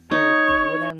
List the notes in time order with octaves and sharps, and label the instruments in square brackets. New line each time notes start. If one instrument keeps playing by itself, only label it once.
[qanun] D#4 [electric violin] C#5